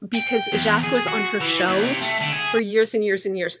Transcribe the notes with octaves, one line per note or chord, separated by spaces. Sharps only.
G5
E2
G#4
F#4
E3
D#2
C3
A3
D3
G#4